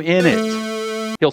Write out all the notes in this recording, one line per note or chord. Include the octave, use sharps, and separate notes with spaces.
B3
A3